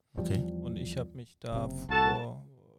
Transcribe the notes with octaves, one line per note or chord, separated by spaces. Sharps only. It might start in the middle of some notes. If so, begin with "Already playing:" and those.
E2 F3 G3
F#1 C3
C2 F#4 A4 A5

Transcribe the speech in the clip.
Okay. Und ich habe mich da vor